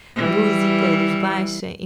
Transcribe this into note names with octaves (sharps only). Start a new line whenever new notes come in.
E3 G3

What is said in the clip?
música, luz baixa,